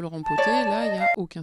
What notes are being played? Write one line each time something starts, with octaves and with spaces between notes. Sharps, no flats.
A5
C#5 D5
D#5
F5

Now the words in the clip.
le rempoter, là il n'y a aucun